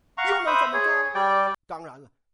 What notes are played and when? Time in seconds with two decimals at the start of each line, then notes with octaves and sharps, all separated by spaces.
0.18 F5 F#5 A#5 C#6
0.47 C5 E5 B5 D#6
0.73 G#4 C#5
1.15 G3 D5 G5